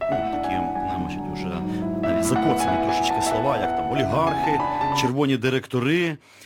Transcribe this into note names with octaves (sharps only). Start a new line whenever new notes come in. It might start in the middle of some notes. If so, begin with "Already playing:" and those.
E5
A2 F#5
D4
G#5
D4
F#3 G#5
D3
F#3
F#3
G#2
E4
A2 E5
A2
F#5
B3
G#5
E4 F#5
E4 G#5
E4 A5
E5
B3 F#5
E4
F#5
E4
C#3 E5
F#5
E2
G#5
E3
A5
D4 B5
C#3 A5
B5